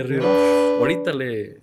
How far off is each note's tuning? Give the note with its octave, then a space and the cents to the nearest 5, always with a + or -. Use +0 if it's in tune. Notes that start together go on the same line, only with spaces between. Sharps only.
D4 -20 B4 +0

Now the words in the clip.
arriba. Ahorita le.